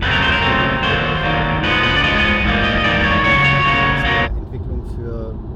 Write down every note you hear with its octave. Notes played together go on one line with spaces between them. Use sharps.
F#2 C#3 F#3 A3 C4 B4
A#4
C5
A#4
F#2 C#3 F#3 A3 C4
D#2 D3 F#3 A#3 C5
D#2 D3 F#3 A#3
G#2 F3 G#3 B3 B4
B4
D5
G#2 F3 G#3 B3 D#5
G#2 E3 G3 A#3
D#5
G#2 E3 G3 A#3 D5
C#5
D2 C#3 F#3 C#5
C#5
D2 C#3 F#3 A#3
B2 F#3 A#3